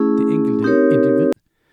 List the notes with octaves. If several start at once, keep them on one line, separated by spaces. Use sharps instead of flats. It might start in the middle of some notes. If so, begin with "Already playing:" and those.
Already playing: A3 C#4 E4 G#4
C4 D#4 G4 A#4 C#5